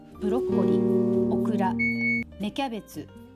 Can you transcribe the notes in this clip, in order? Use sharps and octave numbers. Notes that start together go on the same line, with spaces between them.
F#4
A#2 G3 A#3
C#7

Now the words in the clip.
ブロッコリーオクラ芽キャベツ